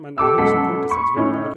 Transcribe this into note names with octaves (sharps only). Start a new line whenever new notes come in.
G4 A4 D6 E6
F#2 B2 G#3 A4 F#5 B6
B5 C#6
A2 C#4 D#4 E4